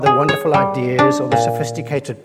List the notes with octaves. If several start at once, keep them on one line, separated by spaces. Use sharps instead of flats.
G#4
C#5
G3
D4
A#2